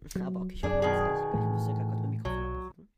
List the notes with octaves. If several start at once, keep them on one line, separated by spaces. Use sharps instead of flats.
F#3
F#2 D4 G#4
B2 D#3 G#4
A2 E3 A3
B1 F#3